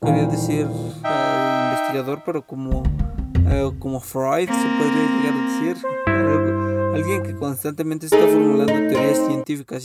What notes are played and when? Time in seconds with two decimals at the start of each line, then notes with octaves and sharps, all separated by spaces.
0.02 D#1 A#2 D#3 E3 F5
1.04 D#4 E5 G5
2.71 A#3
2.85 D2
2.99 A#3
3.18 C4
3.35 F2
3.51 C#3
4.47 A#3 C4
5.83 C5
6.07 G2 E4
8.12 A3 D#4 G#4
8.68 D#4
8.95 C4 D#4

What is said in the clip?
quería decir eh, investigador, pero como, eh, como Freud se podría llegar a decir. alguien que constantemente está formulando teorías científicas